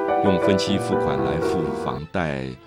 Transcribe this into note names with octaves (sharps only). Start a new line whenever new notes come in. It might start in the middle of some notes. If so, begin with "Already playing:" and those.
Already playing: E4 G4 B4
D5 F#5
E4
B4 D5
E4 B4 D5
A#2
A#3 G4 B4
E2
E2 F#4 A#4
A#3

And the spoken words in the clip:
用分期付款来付房贷，